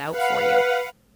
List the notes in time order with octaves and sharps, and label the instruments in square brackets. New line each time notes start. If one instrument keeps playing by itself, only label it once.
[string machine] B4 F5 F#5